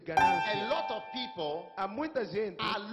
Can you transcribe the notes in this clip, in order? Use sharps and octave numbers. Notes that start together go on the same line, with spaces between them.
G5 A5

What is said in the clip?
ganância. A lot of people Há muita gente are